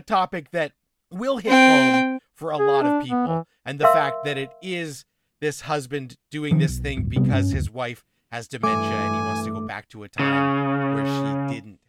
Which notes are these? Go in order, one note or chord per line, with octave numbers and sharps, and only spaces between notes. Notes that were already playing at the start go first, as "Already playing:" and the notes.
C4 G5
G#4
D4
B3
E3
A#4 E5 F5 C6 E6
D#3 F3
B1
D1 G1
A#1 C3 G3 B3
G2 C#4
F#1 D2
G2 E3 A3 G#5 D6
C#3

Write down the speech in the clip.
topic that will hit home for a lot of people. And the fact that it is this husband doing this thing because his wife has dementia and he wants to go back to a time where she didn't